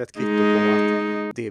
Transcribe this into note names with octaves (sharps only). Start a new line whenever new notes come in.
G#3 D#4